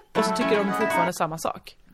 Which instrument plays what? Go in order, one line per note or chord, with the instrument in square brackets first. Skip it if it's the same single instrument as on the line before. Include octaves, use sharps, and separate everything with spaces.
[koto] F#3 A3 [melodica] E4 A4
[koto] A3 C#4 [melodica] E4
[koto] C#4 E4
[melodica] G#4 D#5 F#5
[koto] E4
[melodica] D#4 [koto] F#4